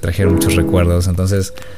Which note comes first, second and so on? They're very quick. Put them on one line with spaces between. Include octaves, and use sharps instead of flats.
G#3 C#3 E3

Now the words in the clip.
trajeron muchos recuerdos. Entonces,